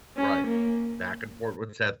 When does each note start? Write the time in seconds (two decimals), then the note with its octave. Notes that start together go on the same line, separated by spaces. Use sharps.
0.17 C#4
0.47 A#3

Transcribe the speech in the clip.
right. Back and forth with Seth.